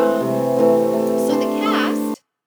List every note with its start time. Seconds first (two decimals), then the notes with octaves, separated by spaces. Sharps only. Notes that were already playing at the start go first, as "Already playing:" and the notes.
Already playing: E3 A3 C4
0.20 C3
0.56 E3 A3 C4
0.93 A3
1.29 D4 A4 C5
1.66 A3